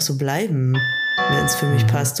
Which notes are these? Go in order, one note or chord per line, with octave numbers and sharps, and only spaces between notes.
A6
B2 F#3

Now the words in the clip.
so bleiben, wenn es für mich mhm. passt